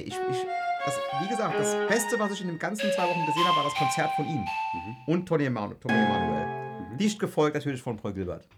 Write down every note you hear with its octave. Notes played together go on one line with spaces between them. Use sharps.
F#4
F5
C#5
G5
G#3
A#5
C#5
A5
C6
G5
A5
C3 A3 F#5 G#5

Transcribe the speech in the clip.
Ich, ich, das, wie gesagt, das Beste, was ich in den ganzen zwei Wochen gesehen habe, war das Konzert von ihm. Und Tony Emanu Emanuel. Dicht gefolgt natürlich von Paul Gilbert.